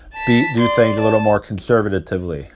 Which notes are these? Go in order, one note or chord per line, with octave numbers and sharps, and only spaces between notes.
A5 B6
D5 C6
A5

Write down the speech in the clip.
be, do things a little more conservatively.